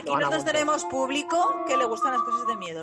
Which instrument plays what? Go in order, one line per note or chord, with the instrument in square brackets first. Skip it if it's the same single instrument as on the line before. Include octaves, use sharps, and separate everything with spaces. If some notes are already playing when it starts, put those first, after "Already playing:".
[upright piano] F4 [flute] G#5
[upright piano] F4
[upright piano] F4 [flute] A5
[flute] A#5
[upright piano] F4
[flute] B5
[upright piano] E4 [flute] C#6
[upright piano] F4
E4
[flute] D6
D#6
D6
D6
C#6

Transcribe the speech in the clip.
Aquí No nosotros tenemos público que le gustan las cosas de miedo.